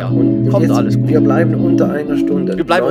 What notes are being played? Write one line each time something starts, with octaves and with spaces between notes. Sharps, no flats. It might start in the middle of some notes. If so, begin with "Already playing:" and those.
Already playing: B2
G#3 C#4 E4
B2
G#3 C#4 E4
B2
G#3 C#4 E4
B2
G#3 C#4 E4
F#3
C#4 E4
F#3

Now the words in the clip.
ja, und, und kommt jetzt, alles gut. Wir bleiben unter einer Stunde. Wir bleiben Neun...